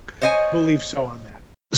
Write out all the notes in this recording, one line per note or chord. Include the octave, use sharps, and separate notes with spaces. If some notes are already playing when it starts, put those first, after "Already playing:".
C5 C#5 D#5 F5 G#5